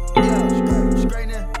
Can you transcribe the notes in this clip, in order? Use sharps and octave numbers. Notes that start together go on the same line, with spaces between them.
F#3 B3 C4 G#4 A4